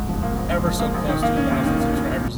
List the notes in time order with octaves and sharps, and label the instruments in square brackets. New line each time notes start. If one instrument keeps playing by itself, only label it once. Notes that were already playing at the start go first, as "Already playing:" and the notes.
Already playing: [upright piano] G#2
F3
A#3
A#1
G#2
F3
A#3
A#1
D#3
A#3
C#4
D#2
D#3
A#3
C#4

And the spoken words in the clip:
ever so close to a thousand subscribers.